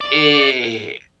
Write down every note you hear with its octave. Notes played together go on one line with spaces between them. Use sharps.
D5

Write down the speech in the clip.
eh,